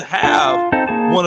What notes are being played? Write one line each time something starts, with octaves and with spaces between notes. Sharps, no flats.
D4 F4 A4
F4
C4 D#4 A4
A#3 G#4 A5